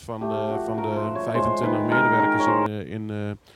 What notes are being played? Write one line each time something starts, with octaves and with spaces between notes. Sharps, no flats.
A3 G4
F3 F#4
A3 A#4
C5
F3
C#5
G#3 C5
D#3 B4
G#3 A#4
D#3 A#4
C#5
G#3 C5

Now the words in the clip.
van de, van de 25 medewerkers in de, in, eh,